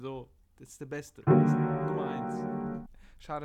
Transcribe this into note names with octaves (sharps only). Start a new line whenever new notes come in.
D3 D#3 F#3 G3 A#3